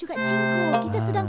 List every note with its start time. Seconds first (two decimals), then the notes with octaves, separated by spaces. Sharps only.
0.16 C3 A3 C5
0.73 A#3 F5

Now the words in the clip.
juga Cingko. Kita ha. sedang